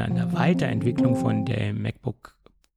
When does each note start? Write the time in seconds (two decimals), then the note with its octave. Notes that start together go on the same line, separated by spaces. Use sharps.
0.11 F3
0.33 F3
0.54 C4
0.77 D3
0.98 C4
1.19 F3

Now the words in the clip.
an der Weiterentwicklung von der MacBook